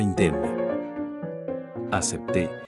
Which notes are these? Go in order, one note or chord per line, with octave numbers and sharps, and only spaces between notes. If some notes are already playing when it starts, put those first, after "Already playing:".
Already playing: F#4 G#4
F3 G#4
C#5
A#3 C5
C#5
D4 D5
D4
E3
C4
A#2
A#3
B2 C#5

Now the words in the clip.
indemne. Acepté,